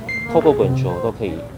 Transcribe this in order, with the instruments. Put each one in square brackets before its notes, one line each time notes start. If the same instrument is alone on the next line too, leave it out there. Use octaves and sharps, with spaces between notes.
[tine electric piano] C7
A#3
G#4
C3
C5